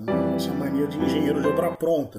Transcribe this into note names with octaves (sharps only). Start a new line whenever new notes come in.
F2 E3 G3 D5
F2 E3 G3
C5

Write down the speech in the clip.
Né? Essa mania de engenheiro de obra pronta.